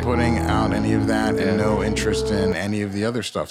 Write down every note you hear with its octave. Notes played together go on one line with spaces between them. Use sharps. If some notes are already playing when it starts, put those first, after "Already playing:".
Already playing: E1
E3
A1
A1
A3
C2
A3
A3